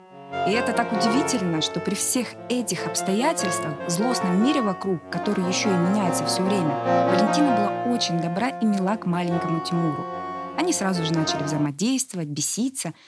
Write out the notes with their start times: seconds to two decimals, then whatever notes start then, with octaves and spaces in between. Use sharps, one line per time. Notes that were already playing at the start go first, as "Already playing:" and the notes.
Already playing: F#3
0.11 C#3
0.32 F#2 F5
0.52 F#2 C5
0.73 F3 A#4
0.93 C#3 F#4
1.05 A#4
1.14 F#2 A4
1.34 F#2
1.54 F#2
1.75 F#2
1.95 A2
2.16 A2
2.37 F3
2.56 A2
2.77 F3 A4
2.97 F3 F5
3.18 F3 D#5
3.38 A2 C#5
3.59 F#2
3.79 F3 C5
3.99 F3 A#4
4.10 F#4
4.20 F#2 A4
4.40 F#2 F#4
4.61 F#2
4.81 F#2
5.01 F#2
5.11 F4
5.22 F#3 D#4
5.42 A#2 C4
5.62 F#3 C#4
5.83 A#2 C4
6.04 F#3 C4
6.24 F#3 A#3
6.44 A#2 C4
6.65 A#2 A#3
6.85 F3 C4
7.06 F3 C#4
7.26 F3 D#4
7.47 A#2 F4
7.68 A#2
7.88 F3
8.08 F3
8.28 F3
8.49 F3
8.69 F3
8.90 F#2
9.10 F3
9.30 F#2 F#4
9.51 F#2
9.71 F3
9.92 F3
10.12 F#2
10.32 F3
10.53 F3
10.74 F#2
10.94 F#2 A4
11.14 F#2 D#4
11.27 F4
11.34 F#2 D#4